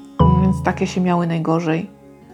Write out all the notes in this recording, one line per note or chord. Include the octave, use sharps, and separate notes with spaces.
E2 C#3 E3 B5